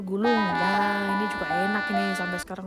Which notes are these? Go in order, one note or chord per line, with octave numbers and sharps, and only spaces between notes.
D#4 G#5
B5
D4 G#5
B5
G#5
D4
B5
G5
F5